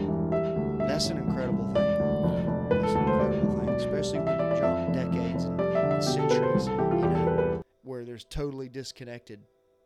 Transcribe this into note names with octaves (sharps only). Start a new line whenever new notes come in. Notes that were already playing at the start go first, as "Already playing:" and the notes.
Already playing: E1 G2
E3
G3 E5
D2
G2 E5
A1
C2
C2
E1 D5
D2
F1
F1
E1 B4
A4
D2 A4
C5
G3 D5
B1
B2 D5
G3
E3 E5
E5
E3 D5
D5
F2 E5
F1
F2
F1
G3 D5
E5
D3
E5
B2 G4
A4
B2 B4
C5
C2
A4
E3 G4
F4
E2 G4
A4
E2 B4
B4